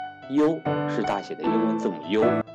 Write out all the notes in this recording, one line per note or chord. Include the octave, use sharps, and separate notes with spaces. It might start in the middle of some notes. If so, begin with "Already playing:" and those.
Already playing: F#5
D3 B3 D4 F#5
F#5
E3 A3 E4 A5
A2 E3 B3 D4 E5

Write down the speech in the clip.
”，“优”是大写的英文字母 “U”，“